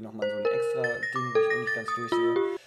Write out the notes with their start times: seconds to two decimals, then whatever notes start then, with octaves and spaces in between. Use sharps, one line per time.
0.22 C5
0.45 A#4
0.84 A6
1.03 A#6
1.16 D6
1.35 A4
1.50 A#6
1.67 A6
1.88 D#6
2.12 F4
2.36 G4